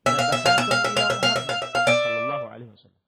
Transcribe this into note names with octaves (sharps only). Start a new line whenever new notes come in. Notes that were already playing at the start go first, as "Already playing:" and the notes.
E5
F5
E5
F5
E5
F5
E5
F5
E5
F5
E5
F5
E5
F5
D5 E5